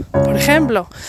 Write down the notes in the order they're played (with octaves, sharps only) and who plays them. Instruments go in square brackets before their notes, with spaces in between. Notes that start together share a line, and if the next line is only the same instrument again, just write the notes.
[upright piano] C#2 C#5